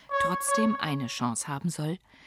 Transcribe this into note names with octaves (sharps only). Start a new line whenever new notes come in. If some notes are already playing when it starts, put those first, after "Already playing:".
C#5
C#5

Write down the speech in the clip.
trotzdem eine Chance haben soll,